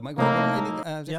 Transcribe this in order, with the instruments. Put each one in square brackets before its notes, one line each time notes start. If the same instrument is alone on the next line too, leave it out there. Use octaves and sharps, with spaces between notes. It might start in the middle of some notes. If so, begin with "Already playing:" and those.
[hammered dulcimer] A2 D#4 E4 [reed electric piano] C3 A3 [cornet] A#3